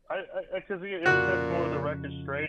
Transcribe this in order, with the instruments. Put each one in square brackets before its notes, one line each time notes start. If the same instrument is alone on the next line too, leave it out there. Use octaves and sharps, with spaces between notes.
[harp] F2 C#3 [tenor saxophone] A#2 [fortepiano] F#4 [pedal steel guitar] F#6